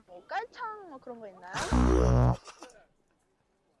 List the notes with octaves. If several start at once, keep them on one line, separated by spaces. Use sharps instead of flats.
B1